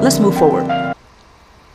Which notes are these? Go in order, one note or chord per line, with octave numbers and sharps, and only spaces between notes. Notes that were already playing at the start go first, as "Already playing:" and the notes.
Already playing: F2 D3 G3 A#3 E5
G5
F5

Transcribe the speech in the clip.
Let's move forward.